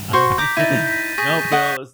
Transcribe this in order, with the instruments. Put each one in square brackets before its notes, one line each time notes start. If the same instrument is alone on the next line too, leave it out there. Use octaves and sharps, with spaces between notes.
[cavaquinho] F#4 C5 C#6
[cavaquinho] A#5 D6 [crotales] G6 B6
[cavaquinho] D#4 E4 [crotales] A6 A#6 D#7
[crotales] B6
[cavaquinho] G#4 [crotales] C#6 A#6 B6
[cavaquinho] D#5 F#5